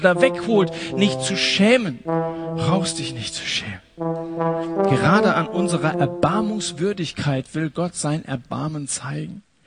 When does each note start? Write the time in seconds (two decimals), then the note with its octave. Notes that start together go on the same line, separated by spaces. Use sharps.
0.14 F3
0.53 E3
0.91 C3
2.07 E3
2.45 E3
3.99 E3
4.38 E3
4.77 G3
5.15 A3
5.53 F3
5.92 F3
6.30 F3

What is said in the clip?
da wegholt, nicht zu schämen. Brauchst dich nicht zu schämen. Gerade an unserer Erbarmungswürdigkeit will Gott sein Erbarmen zeigen.